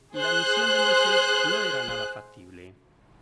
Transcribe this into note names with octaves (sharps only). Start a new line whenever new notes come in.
G#4 C5 F#6